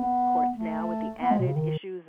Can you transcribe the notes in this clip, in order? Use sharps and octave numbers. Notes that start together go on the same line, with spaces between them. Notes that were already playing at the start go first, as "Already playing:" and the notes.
Already playing: B3
A3
B3
G#3
B2
C#3
D#3